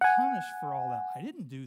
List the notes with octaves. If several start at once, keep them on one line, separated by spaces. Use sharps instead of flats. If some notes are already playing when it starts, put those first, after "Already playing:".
F#5 G#5